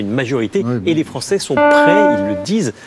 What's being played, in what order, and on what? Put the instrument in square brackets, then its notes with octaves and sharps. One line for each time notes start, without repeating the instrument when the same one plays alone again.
[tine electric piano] D4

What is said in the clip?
une majorité. Et les Français sont prêts, ils le disent,